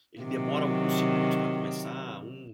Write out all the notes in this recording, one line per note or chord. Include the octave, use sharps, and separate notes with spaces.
C3 D#3 F#3